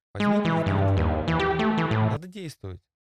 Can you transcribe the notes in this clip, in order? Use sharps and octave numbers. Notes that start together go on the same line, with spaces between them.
G#3
E3
G2
D#2
E3
G4
A3
E3
A2